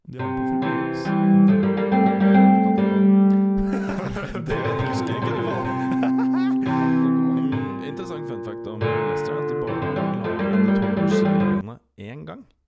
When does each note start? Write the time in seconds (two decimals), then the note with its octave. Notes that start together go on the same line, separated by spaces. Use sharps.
0.19 C3
0.62 C3 E3
1.05 E3 G3
1.48 F3 A3
1.63 G3 A#3
1.77 G3 A#3
1.92 A3 C4
2.06 G3 A#3
2.20 G3 A#3
2.34 A3 C4
2.78 G3 A#3
4.50 C3 E3
4.65 A#2 D3
4.79 C3
4.93 A#2
5.08 C3
5.22 A#2 D3
5.36 A#2
5.50 C3
5.65 C3
6.66 C3 E3
7.52 A#2
8.81 A#2 D3
9.67 C3 E3
9.82 D3 F3
9.96 E3 G3
10.24 F3 A3
10.39 G3 A#3
10.53 A3 C4
10.68 G3 A#3
10.82 G3 A#3
10.97 E3 G3
11.11 F3 A3
11.25 E3 G3
11.40 D3 F3